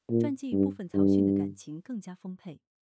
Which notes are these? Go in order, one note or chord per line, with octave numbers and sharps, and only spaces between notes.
A#2
G2
G2